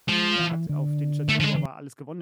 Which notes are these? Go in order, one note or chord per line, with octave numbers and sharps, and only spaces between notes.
F3 G#3
E3
D3
A3
F3
G#3